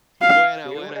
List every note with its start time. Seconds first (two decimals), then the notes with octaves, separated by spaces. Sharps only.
0.22 F5